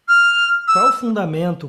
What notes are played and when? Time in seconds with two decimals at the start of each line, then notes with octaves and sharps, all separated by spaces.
0.08 F6
0.68 E6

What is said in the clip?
qual é o fundamento,